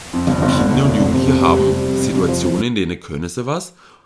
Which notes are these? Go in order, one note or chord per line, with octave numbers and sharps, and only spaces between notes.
F2
G1
G1
D3
D2
E1
F2
C3
F2
G3
C3
G3
F2
C3
F2
F3
F3